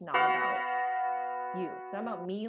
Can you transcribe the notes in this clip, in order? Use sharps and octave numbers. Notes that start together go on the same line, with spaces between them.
B3 F#4 F5